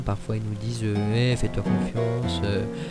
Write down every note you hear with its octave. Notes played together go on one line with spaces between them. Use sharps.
C#3 G#3 F#5
D2 B2 E5
D#2 C#3 F#3 B3 D#4 F#5
F#4 A#4 B4 C#5 E5 F5
F2 B3 E4 F5
A#3 C#4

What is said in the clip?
Parfois, ils nous disent euh, eh, Fais-toi confiance. Euh,